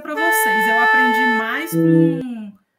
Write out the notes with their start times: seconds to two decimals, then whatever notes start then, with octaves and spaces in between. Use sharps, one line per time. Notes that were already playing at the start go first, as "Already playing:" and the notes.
0.16 A4
1.73 E3